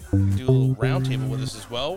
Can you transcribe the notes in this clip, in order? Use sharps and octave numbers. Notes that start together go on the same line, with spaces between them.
G2
C3
C3